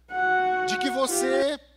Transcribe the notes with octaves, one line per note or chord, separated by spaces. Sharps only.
F#4 F#5
F4 G4